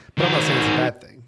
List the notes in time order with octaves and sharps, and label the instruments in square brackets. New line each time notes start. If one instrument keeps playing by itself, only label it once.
[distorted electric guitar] D#3 F#4